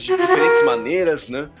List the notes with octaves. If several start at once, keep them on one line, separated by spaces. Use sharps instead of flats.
F#4
F4
F#4
A#4